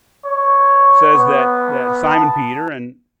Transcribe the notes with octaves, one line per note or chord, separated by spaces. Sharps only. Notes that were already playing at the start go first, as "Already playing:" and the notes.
C#5
B3
A5